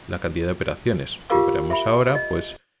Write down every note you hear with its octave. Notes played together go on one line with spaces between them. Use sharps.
F4 G4 G#4 A#4 F5 D6
E5 B5
D#5